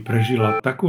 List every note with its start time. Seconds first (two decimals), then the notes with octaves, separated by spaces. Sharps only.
0.07 G5
0.38 A4 G5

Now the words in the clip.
prežila takú